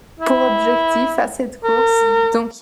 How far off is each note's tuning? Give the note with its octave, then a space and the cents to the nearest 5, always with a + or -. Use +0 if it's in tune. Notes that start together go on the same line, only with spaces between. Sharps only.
E4 -15
A#4 -35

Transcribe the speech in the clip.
pour objectif à cette course. Mm. Donc,